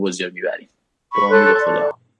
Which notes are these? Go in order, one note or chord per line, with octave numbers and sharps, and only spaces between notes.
B5 C#6
A4 C#5 C6 F#6
D5